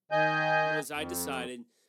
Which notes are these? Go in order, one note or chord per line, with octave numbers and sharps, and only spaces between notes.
D#3 D#5 G#5 G6
F2